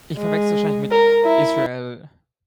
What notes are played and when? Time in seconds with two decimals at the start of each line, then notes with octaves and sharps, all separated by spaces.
0.17 G#3
0.91 A#4
1.24 E4